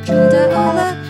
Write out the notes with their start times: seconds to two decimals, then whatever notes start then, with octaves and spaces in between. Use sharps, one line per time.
0.08 F3 G#3 C5 E5
0.33 E4
0.55 G#3 G#5 D#6
0.67 E4 E5 B5